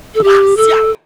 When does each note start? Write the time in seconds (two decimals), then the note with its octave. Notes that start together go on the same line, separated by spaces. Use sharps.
0.15 A4
0.23 G4
0.57 A4